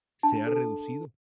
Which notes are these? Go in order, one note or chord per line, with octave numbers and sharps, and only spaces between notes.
D4 A5
A4